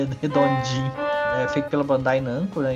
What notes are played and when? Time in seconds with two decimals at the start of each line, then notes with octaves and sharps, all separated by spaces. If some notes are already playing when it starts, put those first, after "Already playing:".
0.30 C4
0.95 D4